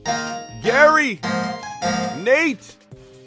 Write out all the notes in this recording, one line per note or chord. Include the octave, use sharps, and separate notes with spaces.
D#3 A#3 F4 A#5
D#3 A#3 F4
G#2 F3 A#3 C6
C6
G#5
G#2 F3 A#3 F5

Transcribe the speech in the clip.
Gary, Nate,